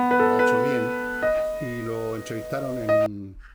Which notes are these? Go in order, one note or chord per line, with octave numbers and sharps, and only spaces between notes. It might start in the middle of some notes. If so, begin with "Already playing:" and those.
Already playing: B3
B4
A4
B4
D#5
D#5